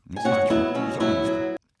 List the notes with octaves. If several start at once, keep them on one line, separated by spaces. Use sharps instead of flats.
G#5
B2 C#5 F#5
F#3 B3 E4
B2 C#4
F#3 B3 E4
F#3